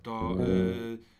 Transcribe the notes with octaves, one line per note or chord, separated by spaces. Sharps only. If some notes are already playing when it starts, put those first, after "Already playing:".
F2
F#2
B2
F#2